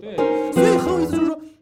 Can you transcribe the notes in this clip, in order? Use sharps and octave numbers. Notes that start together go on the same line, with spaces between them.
C#4 D#4 A#4 C5
F3 C4 B4
E2
E4